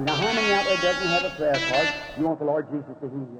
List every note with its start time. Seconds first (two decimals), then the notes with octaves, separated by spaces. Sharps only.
0.08 G4
0.22 F#4
0.30 B3
0.37 C#4
1.55 E4
1.74 D4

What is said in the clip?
Now, how many out there doesn't have a prayer card? You want the Lord Jesus to heal you.